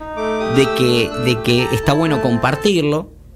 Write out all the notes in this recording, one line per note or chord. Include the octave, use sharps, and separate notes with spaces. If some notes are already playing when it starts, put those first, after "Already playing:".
Already playing: D#4
A3 D6
G4 D#6
F6
A3 E6
D4 F#6
A3 E6
G4
A4 A#5
A5
E4
A5
A3
A5
C4
A4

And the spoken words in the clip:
de que, de que está bueno compartirlo,